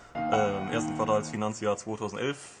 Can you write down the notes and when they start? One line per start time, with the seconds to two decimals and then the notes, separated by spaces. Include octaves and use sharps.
0.15 D#2 D#3 F5
0.33 F#5
0.69 D#2 D#3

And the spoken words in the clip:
äh, ersten Quartals Finanzjahr 2011